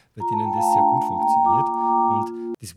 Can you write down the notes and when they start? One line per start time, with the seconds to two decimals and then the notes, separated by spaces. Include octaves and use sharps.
0.20 F4 A#5
0.32 A5
0.45 A3 G5
0.56 F5 A5
0.70 D4 G5 A#5
0.95 A3
1.20 A#3 G5 A#5
1.45 F4 A#5 D6
1.70 A#3
1.95 A#3
2.20 F4